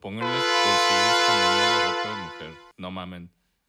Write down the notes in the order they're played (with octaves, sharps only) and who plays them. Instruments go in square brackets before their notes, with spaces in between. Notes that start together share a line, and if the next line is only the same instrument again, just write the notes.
[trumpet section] F4 A4 B4